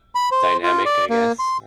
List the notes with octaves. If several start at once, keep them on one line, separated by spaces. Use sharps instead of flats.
B5
C5
F4
D5
A#3
C6